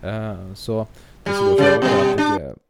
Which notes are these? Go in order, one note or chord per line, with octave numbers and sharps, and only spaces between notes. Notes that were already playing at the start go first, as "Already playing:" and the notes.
G3
C#3 G3 D5
B2 G3
D4